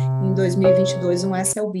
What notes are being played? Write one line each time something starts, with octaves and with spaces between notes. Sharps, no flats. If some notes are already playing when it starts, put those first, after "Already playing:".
Already playing: C3
C#5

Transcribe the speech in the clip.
em 2022, um SLB.